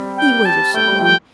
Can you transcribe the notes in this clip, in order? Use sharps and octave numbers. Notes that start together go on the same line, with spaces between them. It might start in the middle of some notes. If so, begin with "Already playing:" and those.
Already playing: G3 C4
G5
A5
A3 G5
G3
F3 A3 G5